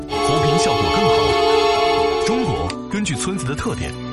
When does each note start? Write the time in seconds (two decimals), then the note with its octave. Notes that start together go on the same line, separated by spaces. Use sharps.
0.10 F4 G#4 A4 C#6